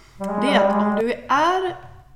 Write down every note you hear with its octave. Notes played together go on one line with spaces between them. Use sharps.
G3
G#3
G3
G#3